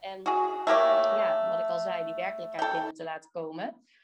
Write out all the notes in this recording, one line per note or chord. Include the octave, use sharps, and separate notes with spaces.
F#4 G#4
A3 A#3 G4 C#5
A4 G5